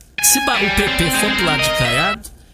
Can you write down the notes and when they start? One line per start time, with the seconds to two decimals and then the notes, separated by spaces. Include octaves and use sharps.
0.19 G#5
0.55 G3
0.88 C4
1.15 G#3
1.28 C4
1.39 A#4
1.59 D#5
1.85 E5